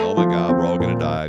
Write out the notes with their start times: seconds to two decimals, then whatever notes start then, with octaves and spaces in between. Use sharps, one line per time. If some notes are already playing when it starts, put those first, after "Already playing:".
Already playing: A3
0.17 F3
0.49 C4
0.80 A#2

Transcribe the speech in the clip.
Oh my God, we're all going to die.